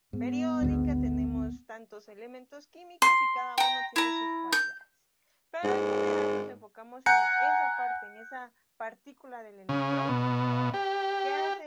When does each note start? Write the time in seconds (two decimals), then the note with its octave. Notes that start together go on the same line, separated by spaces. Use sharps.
0.13 G#2 B3
0.61 G#1 D2 G#2
3.02 C6
3.58 G5 A#5
3.96 E4 A#5
4.53 G6
5.64 G#2
7.06 F#5 G#5 A#5 F#6 G6 C#7
9.69 C#3
10.09 B2
10.74 G4